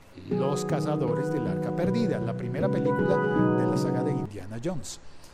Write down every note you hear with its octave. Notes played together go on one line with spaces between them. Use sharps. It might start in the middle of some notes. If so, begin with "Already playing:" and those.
D#3 F#3 B3 G#4
D#3 B3
D#3 B3 B4
D#3 F#3 B3
B2 F#3 B3 B4
B2 B3
C#3 G#3 B3 B4
B4
D#3 F#3 B3 G#4
B4
G#4
B2 F#3 B3 D#4
C#3 B3